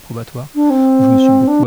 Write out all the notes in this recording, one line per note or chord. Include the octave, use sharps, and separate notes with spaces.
D4
C4
D4